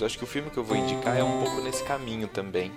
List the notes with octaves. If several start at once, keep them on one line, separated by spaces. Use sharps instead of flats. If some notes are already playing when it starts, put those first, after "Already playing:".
C3
B2
C3
E4
C5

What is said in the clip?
Eu acho que o filme que eu vou indicar é um pouco nesse caminho também.